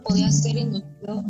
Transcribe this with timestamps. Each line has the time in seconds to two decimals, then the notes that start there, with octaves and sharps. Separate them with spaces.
0.09 F#3
0.18 C#4
0.27 D3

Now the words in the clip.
podía ser inducido